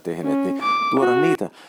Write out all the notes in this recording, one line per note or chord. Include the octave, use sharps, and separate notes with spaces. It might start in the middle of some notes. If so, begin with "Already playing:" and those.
C#4
D6
F#4